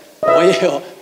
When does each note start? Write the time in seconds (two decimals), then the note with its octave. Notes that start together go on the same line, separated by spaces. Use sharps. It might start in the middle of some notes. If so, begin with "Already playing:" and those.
0.23 D#5
0.28 B4 E5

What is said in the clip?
我也有，